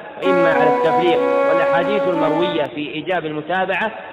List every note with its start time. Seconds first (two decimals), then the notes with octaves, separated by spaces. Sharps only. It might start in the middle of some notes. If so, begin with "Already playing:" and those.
0.24 C#4
0.55 B3
0.88 B3
1.20 C#4
1.84 C#4
2.17 D4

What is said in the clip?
وإما على التفريق. والأحاديث المروية في إيجاب المتابعة